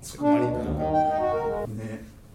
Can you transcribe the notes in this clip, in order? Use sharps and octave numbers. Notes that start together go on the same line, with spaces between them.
D4
B2
D2
D#2
D#3
G5
D#4
F#4
A#4
G#3